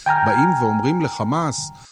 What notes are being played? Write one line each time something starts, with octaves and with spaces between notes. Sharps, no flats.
G5 G#5 A#5 F6